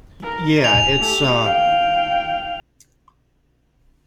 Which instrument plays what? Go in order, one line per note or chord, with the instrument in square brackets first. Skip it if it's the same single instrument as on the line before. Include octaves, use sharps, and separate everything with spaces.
[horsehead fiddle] A#4
[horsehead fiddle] G#5 [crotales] F7
[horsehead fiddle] A3 G4
F5 G5